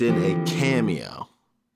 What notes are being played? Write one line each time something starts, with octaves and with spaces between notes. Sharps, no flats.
D3 E3 F3 A#3 C4 G4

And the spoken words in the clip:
in a cameo.